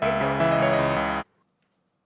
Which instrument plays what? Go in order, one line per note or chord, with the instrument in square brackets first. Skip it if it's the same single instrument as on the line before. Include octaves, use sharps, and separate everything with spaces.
[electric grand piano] C#2 E5
C#3
E3 E5
D#5
C#2 C#5
D#5
C#2
C#2